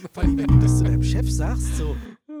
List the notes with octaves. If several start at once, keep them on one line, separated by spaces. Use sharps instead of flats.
C#4
B1